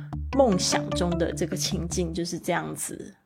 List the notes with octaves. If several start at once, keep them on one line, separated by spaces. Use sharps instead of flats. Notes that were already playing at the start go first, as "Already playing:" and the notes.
Already playing: D3
D2
D2 B3 B4
D3 C#4 C#5
D3 D4 D5
D2 D4 D5
D2 E4 E5
D3
D3
D2
D2